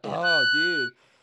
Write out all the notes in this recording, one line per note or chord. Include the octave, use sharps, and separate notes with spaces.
F#6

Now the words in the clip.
Yeah. Oh, dude.